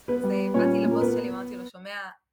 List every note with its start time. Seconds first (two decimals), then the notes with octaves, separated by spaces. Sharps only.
0.08 B3 B4
0.24 G3
0.54 A#2 C#4 C#5
0.85 A#2
0.91 A#4
1.01 B3 B4